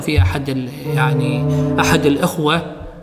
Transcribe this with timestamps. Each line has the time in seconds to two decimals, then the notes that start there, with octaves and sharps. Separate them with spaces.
0.85 D3 A#4
1.36 F2